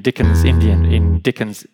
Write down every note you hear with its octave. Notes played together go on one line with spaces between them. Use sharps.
E2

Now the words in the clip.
Dickens, Indian, in Dickens,